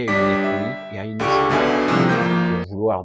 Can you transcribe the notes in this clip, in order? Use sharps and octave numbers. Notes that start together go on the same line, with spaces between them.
G1 G3 D4 D6 B6
E5
C#2 D3 G4 C#6 D7
B1 B2 D3 E5 G#5
A2 C3 F3 G3 G#3
G#1 F3 A#3 G6